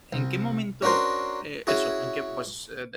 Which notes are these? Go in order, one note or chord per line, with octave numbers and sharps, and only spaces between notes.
C2
C#4 D4 F#4 A#4 C5
C#4 E4 F#4 G#4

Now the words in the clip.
¿En qué momento eh, eso, en que, pues,